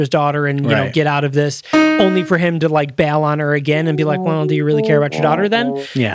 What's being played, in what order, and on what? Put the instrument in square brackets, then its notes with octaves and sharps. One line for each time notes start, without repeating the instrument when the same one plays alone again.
[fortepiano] D#4
[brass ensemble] F#4
F#3
F#4
A3
D#2
C#3